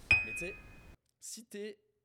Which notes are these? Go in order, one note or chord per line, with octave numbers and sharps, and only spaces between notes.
D#7